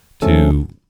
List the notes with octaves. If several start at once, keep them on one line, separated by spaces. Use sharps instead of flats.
C#3 F3 A3 C#4 A4